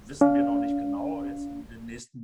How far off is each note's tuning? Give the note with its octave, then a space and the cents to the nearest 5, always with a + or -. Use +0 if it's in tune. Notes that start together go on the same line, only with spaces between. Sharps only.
D4 -45 F5 +0